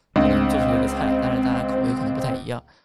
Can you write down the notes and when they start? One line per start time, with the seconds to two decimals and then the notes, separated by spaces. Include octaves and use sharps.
0.16 C#2 G#3 A3 C4 D4